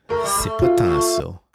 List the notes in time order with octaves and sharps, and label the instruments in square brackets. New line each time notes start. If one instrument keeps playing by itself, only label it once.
[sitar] A3 [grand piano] A#4
[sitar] G3
A3
[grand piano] F4
[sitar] A3